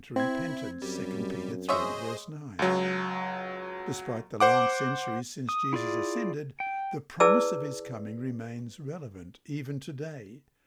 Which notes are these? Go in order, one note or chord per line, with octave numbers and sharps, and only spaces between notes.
C4 E4 G#6
F#2 G3
G#3 G#4 C5 C#5 D#5 E5
C#2 F#3
C5 F#5 D6
D#6
E4 F4 G#4 D5
G5
E4 G#4 B4 D5 A5 E6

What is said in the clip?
to repentance. 2 Peter 3, verse 9. Despite the long centuries since Jesus ascended, the promise of his coming remains relevant even today.